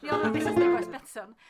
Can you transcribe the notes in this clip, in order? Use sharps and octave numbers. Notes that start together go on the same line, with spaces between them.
G#4
A3
D#4
G#4
F4